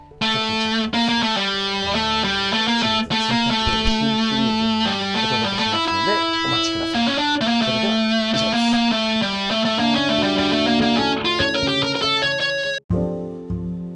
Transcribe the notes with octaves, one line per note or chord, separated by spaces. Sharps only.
A3
A#3
A#3
A3
G3
A3
G3
A3
A#3
A3
A3
A#3
A3
G3
A3
G3
A3
E4
E4
A#3
C#4
D4
A3
A#3
A3
A3
A#3
A#3
A3
G3
A3
A3
A#3
C#4
A3
G3
G3
A3
A#3
A#3
C#4
F4
C#5
A#4
G4
A#4
A#4
A4
C#5
C#5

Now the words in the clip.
ぜひちょっとですね あの7月1日より新シリーズ お届けしますのでお待ちください。それでは以上です。